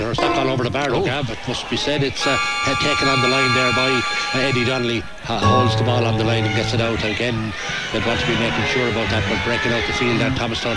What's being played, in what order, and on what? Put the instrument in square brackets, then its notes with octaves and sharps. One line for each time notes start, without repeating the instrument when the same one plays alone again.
[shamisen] E4 F4
[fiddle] G#5 F6 [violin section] D6 C#7
[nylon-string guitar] A2 C#5
[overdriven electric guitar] B3
D#2
G#4
G2
A4
G#4
C3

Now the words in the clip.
better. Stuck all over the bar, oh. Gav. It must be said it's uh, taken on the line there by uh, Eddie Donnelly. Uh, holds the ball on the line and gets it out again. They'd want to be making sure about that, but breaking out the field and Thomastown